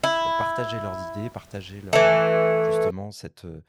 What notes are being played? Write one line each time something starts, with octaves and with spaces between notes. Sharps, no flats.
E4
E3 A3